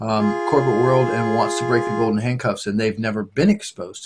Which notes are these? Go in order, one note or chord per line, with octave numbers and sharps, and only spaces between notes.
F4 G#4